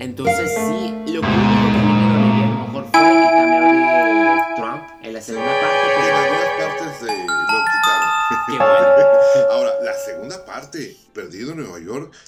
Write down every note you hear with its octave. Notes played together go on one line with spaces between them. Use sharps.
A#4 F5
A3
A1 D2 G#2 B2
F#1 A#2
A3 A#3
E4 G#5 D7
G#4 B4 C#5 D5 G5 G#5
G#5
F6
A5
A6
D#6
E7
C#5 D5 F5 G#5 A5 E6